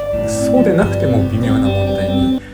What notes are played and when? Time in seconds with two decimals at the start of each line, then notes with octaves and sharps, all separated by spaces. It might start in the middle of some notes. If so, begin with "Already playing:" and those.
Already playing: D5
0.13 A2
0.35 C4
0.57 F3
0.79 G3
1.00 C4
1.21 C2
1.43 C4
1.65 G3
1.87 G3
2.08 C4